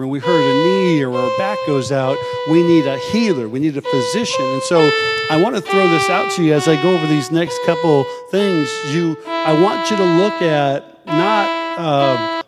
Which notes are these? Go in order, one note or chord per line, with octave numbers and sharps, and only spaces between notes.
B4
C5
B4
B4
C5
A4
G4
F#4
B4
A4
E4
E4
E4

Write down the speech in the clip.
or we hurt a knee or our back goes out we need a healer we need a physician. And so i want to throw this out to you as i go over these next couple things. You i want you to look at not um,